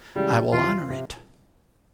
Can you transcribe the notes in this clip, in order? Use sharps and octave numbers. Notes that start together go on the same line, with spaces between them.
C#3 E3 G3 G#3
E2 C3 E3 F4
C3